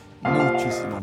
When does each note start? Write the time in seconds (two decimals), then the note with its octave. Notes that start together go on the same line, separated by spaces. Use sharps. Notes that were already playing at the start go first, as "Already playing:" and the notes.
0.25 C2 A#2 F3 F5
0.40 F5
0.55 F5
0.70 D#5